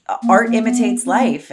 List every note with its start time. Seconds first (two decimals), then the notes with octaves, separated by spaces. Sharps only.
0.22 A#3
0.47 A#3
0.64 B3
1.05 C4
1.13 B3
1.21 A#3